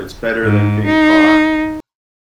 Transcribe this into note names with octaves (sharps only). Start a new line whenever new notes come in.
G#2
D#4